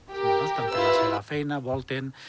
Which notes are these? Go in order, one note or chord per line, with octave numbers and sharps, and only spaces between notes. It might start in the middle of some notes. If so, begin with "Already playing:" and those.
G4 A#4
E4 F4 B4 E6